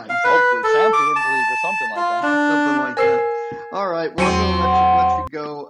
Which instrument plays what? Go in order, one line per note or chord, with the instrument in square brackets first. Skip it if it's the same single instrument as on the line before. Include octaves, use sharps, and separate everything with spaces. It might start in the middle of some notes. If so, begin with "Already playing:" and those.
[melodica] F5
B4
A4
D6
A5
F4
D4
[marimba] A#4 C5 [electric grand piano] G#5 E6 C7
[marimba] E2 [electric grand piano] F#3 C#7 D#7 [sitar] C4
[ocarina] F#5